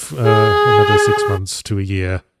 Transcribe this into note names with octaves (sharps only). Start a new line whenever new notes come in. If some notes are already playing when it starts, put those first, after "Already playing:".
G#4